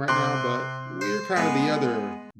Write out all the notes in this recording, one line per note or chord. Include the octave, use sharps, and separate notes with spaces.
C3 C6 F#6
C5
G#3 B3